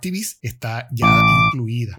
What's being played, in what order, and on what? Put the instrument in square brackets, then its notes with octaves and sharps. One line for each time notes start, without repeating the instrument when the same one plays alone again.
[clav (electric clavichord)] A1 [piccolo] D6